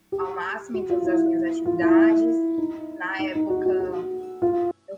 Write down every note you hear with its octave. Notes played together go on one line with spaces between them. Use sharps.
G4
F#4
F4
E4
F4
E4
D#4
D#4
D#4
F#4
F#4
F#4
F4